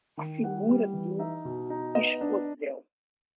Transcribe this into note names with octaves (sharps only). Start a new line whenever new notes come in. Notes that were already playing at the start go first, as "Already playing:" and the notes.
D#3
G3 F#5
G3
E3
D#4 E5
B2
D#4
B3 D#5
D4